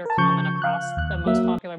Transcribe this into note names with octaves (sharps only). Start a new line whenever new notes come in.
A#4 A5
C#3 F3 C#6 G6
F5 F#6
D#2 F#6
F#3 A#3 E5